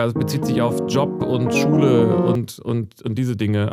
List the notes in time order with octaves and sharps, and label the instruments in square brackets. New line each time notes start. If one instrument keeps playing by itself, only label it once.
[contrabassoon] G#2 [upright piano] D#3
[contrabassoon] G#2 [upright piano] A#3
[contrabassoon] F#2 [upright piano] F#3
[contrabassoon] F#2 [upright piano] F#3
[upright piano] D#4
[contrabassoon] D#3
[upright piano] A#3
[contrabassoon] C#3
[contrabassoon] D#3 [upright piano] F#3
[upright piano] F#3
[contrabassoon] F3